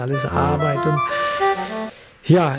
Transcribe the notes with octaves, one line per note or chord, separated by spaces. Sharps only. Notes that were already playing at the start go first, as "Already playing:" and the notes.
D5
F2
E5
F4
D6
D5
G4
F#3
A3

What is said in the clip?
alles Arbeit und ja,